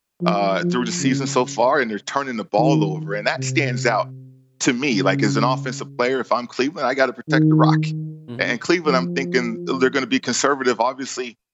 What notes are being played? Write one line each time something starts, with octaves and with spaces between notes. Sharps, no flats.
F3
F3
C#3
D#3
C3
C#3
D#3
F3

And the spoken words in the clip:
uh, through the season so far, and they're turning the ball over, and that stands out to me. Like as an offensive player, if I'm Cleveland, I got to protect the rock. Mm-hmm. And Cleveland, I'm thinking they're going to be conservative, obviously,